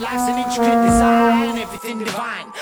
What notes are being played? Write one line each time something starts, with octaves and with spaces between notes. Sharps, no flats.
B3
A#3